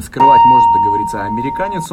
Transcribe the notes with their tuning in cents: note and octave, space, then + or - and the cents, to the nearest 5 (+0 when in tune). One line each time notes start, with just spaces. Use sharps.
A#5 -5